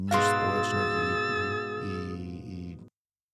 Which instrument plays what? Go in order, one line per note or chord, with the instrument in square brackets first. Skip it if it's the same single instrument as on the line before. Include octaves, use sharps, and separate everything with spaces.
[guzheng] G#2 B2 F#4 [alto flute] G#4 [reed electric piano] F5 C6 [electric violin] E6 A6